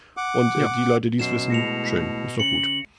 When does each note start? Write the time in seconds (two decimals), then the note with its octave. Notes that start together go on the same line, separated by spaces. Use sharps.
0.17 F#5 D6
1.20 F#2 B2 F#3 C7 E7
1.50 A2 G#3 A#6 C#7 F7
2.40 C#3 C#7 F#7